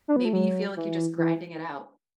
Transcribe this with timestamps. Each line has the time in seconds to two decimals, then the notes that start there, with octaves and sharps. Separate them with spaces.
0.08 D4
0.16 B3
0.25 A3
0.33 F#3
0.76 E3
1.18 E3